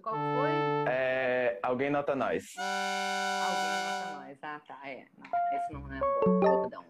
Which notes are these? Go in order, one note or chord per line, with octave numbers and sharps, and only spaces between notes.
D3 A4
G3 F#5
F5
C2
C#5 C#6
F#3 A4
G4 D#5 A5